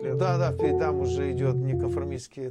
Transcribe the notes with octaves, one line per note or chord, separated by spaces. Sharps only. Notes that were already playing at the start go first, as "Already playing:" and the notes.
Already playing: A4
C3
C3
F2
A4
F2 F#4
F2
F2
F2
C3
C3
F2 F4
F2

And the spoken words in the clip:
лет. Да, да, впереди там уже идет неконформистские